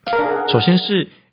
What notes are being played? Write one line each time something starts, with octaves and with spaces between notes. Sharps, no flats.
F5
A#4
D4
G#4
F#5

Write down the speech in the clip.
首先是